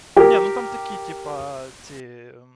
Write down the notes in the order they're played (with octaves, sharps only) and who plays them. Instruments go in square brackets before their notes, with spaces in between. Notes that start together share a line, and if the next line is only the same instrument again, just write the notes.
[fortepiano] G4 A#4